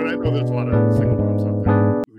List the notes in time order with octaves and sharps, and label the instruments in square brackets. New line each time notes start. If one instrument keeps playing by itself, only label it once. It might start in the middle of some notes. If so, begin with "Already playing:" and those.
Already playing: [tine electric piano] B3 D4 G#4 B4 D5
[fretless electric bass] B2
[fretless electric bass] A2 [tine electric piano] B3 D4 G#4 B4 D5
[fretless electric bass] C#3
B2
A2
G#2
[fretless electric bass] G#2 [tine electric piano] B3 D4 G#4 B4 D5